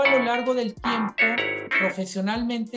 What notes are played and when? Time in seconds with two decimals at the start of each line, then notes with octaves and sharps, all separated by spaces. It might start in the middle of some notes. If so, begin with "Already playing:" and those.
0.05 F#2 C#3 E4 A4 D5 F#5
0.34 A#4
0.84 B2 D#3 E3 G3 C4
1.18 C4 D4 F#4 C#5 E5
1.38 G#1 E4 G4 C#5 F#5 A#5
1.71 C4 C#4 D#4 E4 A4